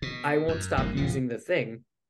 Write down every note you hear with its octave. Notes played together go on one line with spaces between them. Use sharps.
B2
F#2
G1 G2 E3 A#3
D1 F3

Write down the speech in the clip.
I won't stop using the thing